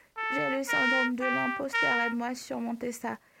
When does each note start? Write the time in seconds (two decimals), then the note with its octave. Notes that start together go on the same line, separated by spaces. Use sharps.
0.17 A4
0.69 A#4
1.22 G4
1.74 A#4